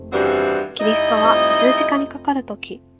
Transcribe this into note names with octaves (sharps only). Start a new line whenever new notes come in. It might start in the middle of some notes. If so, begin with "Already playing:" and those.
G2 C#3 E3 G3 C4 F#4
G3 D#4 E4 D#5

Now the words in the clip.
キリストは十字架にかかる時